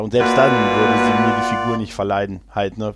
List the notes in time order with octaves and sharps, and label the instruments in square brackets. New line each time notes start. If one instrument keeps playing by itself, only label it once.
[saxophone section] B2 E4 B4 [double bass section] A#3 [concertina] F4 D5 [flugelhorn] F#5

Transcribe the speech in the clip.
Und selbst dann würde sie mir die Figur nicht verleiden, halt, ne?